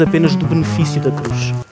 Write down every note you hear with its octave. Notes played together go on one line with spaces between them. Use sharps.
G3
F#3
A#2
G#2
D3
B2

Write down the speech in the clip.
apenas do benefício da cruz.